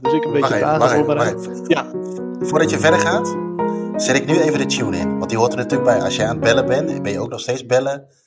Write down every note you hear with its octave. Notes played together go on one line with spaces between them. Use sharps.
A#3 A#4 A#5
A#2
D#4
A#2
A#3
F#3
B3
D#4
F#3
B3
F#3
G#2
G#3 B4 B5
F3
F3
G#3 A#4 A#5
B3
D#4 D#5
F3
C#3 A#4
G#3
C#3
G#3
G#3
D#4
C#3 B3 B4
F#3
D#2
F#3 C#4 C#5
F#3
C#3